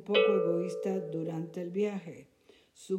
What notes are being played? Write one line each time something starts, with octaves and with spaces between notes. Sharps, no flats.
A4 B4 C#5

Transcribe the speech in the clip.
poco egoísta durante el viaje. Su